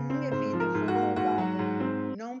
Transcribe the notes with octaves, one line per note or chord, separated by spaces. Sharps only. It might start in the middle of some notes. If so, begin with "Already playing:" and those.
Already playing: C#3
C4
G#2 C5
F3
A#4
G#2
F#4
A#3
G#2 F#4
F#3
G#2
C4